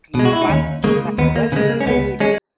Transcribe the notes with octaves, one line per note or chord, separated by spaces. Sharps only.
B2 G#3
F#4
E4
D#4
D#2 C#4
C#3 G#3 A#3
D#2 B3
A#3
C#3 G#3 B3
A#3
C#4
C#2 B3
G#3 C#4